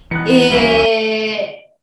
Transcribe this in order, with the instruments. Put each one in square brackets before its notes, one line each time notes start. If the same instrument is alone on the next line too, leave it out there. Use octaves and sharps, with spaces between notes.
[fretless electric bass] E3 [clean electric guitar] B3 D#4 [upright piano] F#6 C#7
[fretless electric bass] D2 F#3 G#3 [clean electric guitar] D#3 A#3 C#4 [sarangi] E5